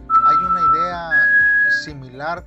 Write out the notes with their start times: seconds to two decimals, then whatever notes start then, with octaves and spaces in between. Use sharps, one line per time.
0.10 E6
1.11 G#6